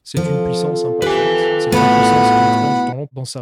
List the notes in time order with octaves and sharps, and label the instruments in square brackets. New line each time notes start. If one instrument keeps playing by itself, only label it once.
[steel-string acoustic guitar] F3 [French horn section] C4 F4 A4
[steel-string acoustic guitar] G4 [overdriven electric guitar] B4 G#5
[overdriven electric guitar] A2 [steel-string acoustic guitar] B3 E4 F#4 [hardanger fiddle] F#5 B5